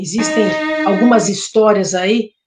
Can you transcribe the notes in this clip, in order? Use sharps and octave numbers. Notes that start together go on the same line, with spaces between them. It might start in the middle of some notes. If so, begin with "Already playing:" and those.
D#4